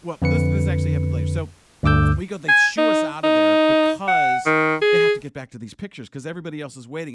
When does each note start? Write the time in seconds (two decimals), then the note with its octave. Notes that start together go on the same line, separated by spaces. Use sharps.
0.22 F2 D3 B4 C#7
1.83 D2 G2 D3 D6 E6 G6
2.49 G#5
2.78 D#4
3.24 D#4
4.08 F#5
4.46 D#3
4.81 G#4